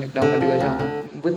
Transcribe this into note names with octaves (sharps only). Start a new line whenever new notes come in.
D3
F3
D2
D3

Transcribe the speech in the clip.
được đâu mà đưa cho nó vứt